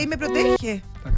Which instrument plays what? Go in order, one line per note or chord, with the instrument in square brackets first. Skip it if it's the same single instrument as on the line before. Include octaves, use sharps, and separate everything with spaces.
[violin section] B3 F#4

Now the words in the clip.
ley me protege.